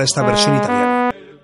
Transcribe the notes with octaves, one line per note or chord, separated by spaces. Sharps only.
G#3
B3